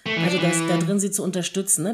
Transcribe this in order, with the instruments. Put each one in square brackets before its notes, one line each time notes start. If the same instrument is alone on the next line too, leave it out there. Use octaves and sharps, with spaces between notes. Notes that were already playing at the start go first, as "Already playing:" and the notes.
[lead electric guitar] A3
E3
D4
E3